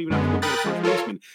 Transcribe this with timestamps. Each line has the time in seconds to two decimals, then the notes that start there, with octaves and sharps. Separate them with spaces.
0.10 F#2 D3 G#3 B3
0.42 A#4 G5 B5 D#6 F#6 A6
0.64 F3 G#3
0.83 F4 A4 A#4 C#5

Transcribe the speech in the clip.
even have to go get a first baseman.